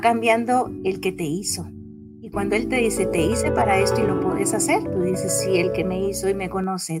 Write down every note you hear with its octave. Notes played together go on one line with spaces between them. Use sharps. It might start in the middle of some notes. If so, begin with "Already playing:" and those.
Already playing: A2 F#3 A3 E4 G4
G1 G2 D3 G3 B3 D4 F#4
F#2 E3 A3
G1 G2 E3 A3 C#4 E4 G4
G4 B4
A4 C#5
E2 B2 A3 B4 D5
A4 C#5
G4 B4
A4 C#5
A4 C#5
G4 B4
F#4 A4
C#2 C#3 F#3 C#4 D4 F#4
E4
E4
G2 D3 G3 B3 D4 B4 D5
B4 D5
C#5 E5
C#5 E5
A4 C#5
B4 D5
A4 C#5
B1 B2 A3 D4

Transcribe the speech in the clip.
cambiando el que te hizo. Y cuando Él te dice, te hice para esto y lo puedes hacer, tú dices, sí, el que me hizo y me conoce